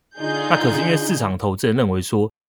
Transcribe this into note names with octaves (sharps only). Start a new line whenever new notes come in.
D3 D#4 F4 G#4 G6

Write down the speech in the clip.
那可是因为市场投资人认为说，